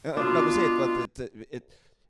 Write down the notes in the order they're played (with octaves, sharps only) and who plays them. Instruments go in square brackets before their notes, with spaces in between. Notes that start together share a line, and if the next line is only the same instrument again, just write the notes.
[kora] B2 D4 [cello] F4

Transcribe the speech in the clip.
nagu see, et vaata, et, et,